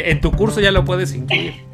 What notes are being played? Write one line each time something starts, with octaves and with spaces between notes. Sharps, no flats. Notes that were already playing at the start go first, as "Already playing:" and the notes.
D3
E3
D3
C#3
D3
D3
C#3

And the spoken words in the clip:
En tu curso ya lo puedes incluir.